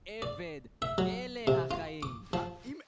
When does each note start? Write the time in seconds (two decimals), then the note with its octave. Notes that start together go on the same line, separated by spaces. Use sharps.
0.22 D5
0.82 E5
0.98 F#3
1.47 C3
1.71 F4
2.03 D6
2.33 F3